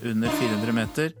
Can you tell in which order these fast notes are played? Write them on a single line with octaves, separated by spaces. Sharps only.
F4 D#4 D4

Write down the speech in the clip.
under 400 meter,